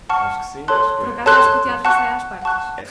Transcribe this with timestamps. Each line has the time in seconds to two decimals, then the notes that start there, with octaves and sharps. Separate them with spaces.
0.10 F#5 A5 C#6 F6
0.68 A4 C#5 A5 C6 F#6
1.26 A4 C#5 A5 C6 F#6
1.85 F#5 A5 C#6 F#6
2.42 F#5 A5 C#6 F#6